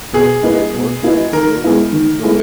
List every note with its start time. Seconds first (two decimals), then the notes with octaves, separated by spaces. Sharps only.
0.13 B2 G#4
0.43 A#3 E4 B4 D#5
0.74 B2
1.03 A#3 E4 B4 D#5
1.33 D#3 A#4
1.63 G#3 B3 E4 B4
1.93 D#3
2.23 G#3 B3 E4